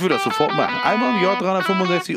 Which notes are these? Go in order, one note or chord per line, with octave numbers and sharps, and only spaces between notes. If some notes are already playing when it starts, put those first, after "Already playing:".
G4
A4
G4
B3
F#4
E4
F#4